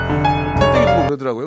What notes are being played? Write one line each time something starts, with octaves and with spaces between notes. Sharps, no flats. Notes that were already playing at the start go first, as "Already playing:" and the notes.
Already playing: F1 F#6
D3
G#5
F1
C#5
D5
F5